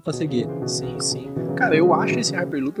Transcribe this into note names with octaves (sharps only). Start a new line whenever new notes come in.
B2
C#3
E3
C#3
B2
C#3
C#3
B2
C#3
B2 E3
C#3 F#3
C#3 F#3
E3 G#3
C#3 F#3
C#3 F#3
B2 E3
C#3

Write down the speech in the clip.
conseguir. Sim, sim. Cara, eu acho esse Hyperloop